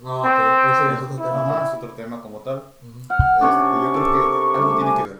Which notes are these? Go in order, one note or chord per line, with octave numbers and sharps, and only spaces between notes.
C4
E4
F#5 F6
C3 C#4 D4 C#6
A4 D6
A#4
G3 A3
D4 G#5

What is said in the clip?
No, ok, ese ya es otro tema. Ajá, pues. es otro tema como tal. Ujú. Este, pero yo creo que algo tiene que ver.